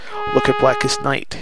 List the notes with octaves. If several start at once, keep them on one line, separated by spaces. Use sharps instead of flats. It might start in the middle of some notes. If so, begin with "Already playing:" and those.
G#4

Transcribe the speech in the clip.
Look at Blackest Night.